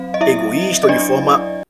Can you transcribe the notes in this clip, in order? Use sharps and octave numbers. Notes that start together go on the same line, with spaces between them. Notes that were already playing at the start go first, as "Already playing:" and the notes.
Already playing: F#3 C4 F5
D#5
E4 E5
D#5
D4 D5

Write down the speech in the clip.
egoísta ou de forma